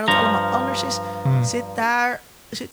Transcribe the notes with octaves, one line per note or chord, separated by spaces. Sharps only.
G2 F3 A#5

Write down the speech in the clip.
dat allemaal anders is, zit daar, zit